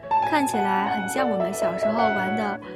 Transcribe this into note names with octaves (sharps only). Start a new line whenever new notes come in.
A5
G#5
F#5
F#5
D5
E5
E5
E5
F#5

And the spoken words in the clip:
看起来很像我们小时候玩的